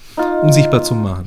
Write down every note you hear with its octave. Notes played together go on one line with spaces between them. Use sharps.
D#4 F4